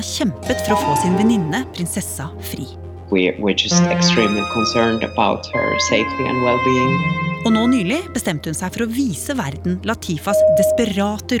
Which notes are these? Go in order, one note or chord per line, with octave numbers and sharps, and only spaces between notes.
D#5 F5 G5
G#4 G#5 B5
C#4 D#4 F4 A5
A#2
F#4 G4 A4
F3
D#6
D5 C6 G#6
C#4 C5
D#3 F3
E4 F4 E5
D#5